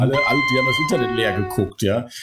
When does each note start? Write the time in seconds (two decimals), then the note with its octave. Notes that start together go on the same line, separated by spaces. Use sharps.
0.14 C6
0.94 F#4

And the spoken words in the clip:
alle, alle, die haben das Internet leer geguckt, ja.